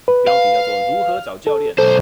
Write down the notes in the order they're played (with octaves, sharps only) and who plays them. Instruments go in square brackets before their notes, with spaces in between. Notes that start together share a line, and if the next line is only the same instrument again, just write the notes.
[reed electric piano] B4
[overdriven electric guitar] F5
[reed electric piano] A4
[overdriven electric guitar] B1 C5 [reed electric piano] A4